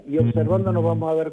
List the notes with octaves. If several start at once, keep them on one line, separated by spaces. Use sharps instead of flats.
A#2
A2
A2
A2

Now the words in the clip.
Y observando nos vamos a dar